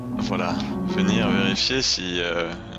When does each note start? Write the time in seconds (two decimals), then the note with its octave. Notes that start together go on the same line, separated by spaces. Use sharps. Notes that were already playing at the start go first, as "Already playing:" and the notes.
Already playing: B2
0.12 C#2
0.31 C#2
0.51 C#2
0.71 F#3
0.89 F#3
1.09 B2
1.27 C#2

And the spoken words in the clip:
Voilà, venir vérifier si euh,